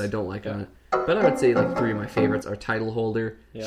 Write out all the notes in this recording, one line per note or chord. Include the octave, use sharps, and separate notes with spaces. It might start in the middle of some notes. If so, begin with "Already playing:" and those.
F#4 A#4 B4 D#5 E5 F#5
A#3 C4 D4
A#1 F3 C#4 A#4
C#4 D#4 A4
F2 G#2 C#4